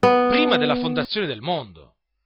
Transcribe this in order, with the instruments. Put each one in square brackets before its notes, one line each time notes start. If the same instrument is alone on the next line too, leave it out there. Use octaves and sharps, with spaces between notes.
[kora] B3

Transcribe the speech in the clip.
prima della fondazione del mondo.